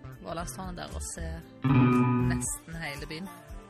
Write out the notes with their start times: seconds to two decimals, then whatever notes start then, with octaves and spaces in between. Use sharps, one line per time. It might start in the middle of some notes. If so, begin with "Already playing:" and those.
1.64 C3
1.69 C#3
1.74 B2